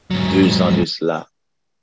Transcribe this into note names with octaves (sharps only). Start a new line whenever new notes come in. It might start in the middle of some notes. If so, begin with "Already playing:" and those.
G#2 F#3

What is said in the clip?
deux ans de cela,